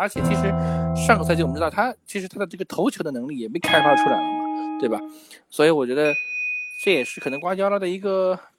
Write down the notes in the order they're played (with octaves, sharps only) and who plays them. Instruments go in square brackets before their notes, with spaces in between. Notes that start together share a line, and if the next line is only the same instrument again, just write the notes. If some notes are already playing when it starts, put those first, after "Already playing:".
[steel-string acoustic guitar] E2 C4
[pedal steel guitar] D#4 G#5
[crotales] D#7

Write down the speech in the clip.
而且其实上个赛季我们知道他其实他的这个头球的能力也被开发出来了嘛，对吧？所以我觉得这也是可能瓜迪奥拉的一个